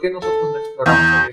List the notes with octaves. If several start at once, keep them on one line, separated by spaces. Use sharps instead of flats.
A4
E2 A#5 G6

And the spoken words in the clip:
qué nosotros no exploramos todavía